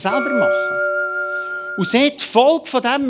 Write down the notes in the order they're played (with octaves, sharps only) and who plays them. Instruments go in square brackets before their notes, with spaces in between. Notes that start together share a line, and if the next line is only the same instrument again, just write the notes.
[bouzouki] F#4 D5 [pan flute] F6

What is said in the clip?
selber machen. Und seht, die Folge von dem